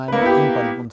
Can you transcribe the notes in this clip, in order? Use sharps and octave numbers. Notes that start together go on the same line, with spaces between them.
A#3 B3 E4 G4 B4